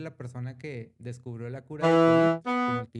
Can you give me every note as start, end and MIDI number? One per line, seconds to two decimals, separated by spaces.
1.82 2.30 52
2.46 2.77 59